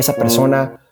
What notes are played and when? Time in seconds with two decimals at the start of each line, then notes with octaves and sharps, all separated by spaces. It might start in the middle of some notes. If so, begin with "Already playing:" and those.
Already playing: C#5
0.17 A#2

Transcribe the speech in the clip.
esa persona,